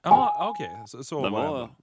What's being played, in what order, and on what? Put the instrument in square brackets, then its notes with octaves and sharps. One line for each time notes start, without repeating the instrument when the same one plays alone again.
[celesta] G#5